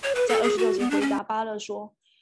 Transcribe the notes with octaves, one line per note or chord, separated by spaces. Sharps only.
C#5
B4
A4
G#4
F#4
B3
D4
C#4